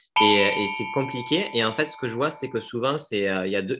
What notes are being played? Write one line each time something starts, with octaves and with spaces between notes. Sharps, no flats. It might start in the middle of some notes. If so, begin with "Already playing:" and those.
A5 B5 C#7 D7 F7 G7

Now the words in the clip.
Et, et c'est compliqué. Et en fait, ce que je vois, c'est que souvent, c'est euh, il y, a